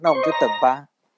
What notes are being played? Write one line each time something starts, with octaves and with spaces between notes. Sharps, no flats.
C#6
C5
D#5
A#5